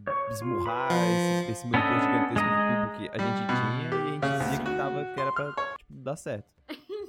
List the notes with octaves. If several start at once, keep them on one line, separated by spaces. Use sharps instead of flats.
C#5 C#6
F4
B4 B5
F3
B3 C#4 D4 A4 D#5
G#3 D#5 A#5
G3
B2
G4
C#3
D2
F#4
C6
F6
C#5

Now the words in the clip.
esmurrar esse, esse monitor gigantesco de tubo que a gente tinha e a gente dizia Sim. que tava que era pra tipo, dar certo.